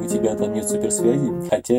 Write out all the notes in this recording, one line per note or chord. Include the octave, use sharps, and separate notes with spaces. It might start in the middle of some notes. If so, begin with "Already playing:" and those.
Already playing: F3
G#3
G#3
G#3
F3
F3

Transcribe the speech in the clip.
у тебя там нет суперсвязи. Хотя